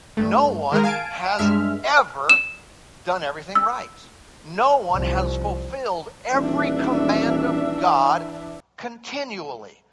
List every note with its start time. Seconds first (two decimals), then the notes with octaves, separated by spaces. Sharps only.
0.17 G2 A3
0.72 D#3 G#3 G#4 A#4
0.83 F5 G#5 A5 D7
1.39 G2 G#3 E5 F6
2.29 E7
3.55 E6
4.91 C2 F3
6.34 D#1 E3 D4 E5